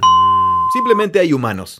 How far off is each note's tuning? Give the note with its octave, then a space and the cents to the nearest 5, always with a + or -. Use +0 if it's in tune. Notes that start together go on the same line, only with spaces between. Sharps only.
C6 -20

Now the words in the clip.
Mm. Simplemente hay humanos.